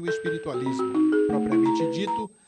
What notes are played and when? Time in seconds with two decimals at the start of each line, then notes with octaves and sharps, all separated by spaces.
0.08 A4
0.26 A4
0.54 F#4
0.66 C4
0.79 F#4
0.95 D#4
1.12 G#4
1.30 A3
1.52 E4
1.66 A#5
1.80 B4
2.07 A#5